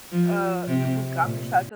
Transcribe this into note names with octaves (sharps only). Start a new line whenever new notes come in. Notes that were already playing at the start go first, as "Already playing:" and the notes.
F3
C3
A#2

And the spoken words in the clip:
äh, Programmgestalter?